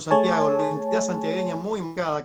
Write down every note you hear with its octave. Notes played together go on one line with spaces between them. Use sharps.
A3 G#4 C#5 G#5 A5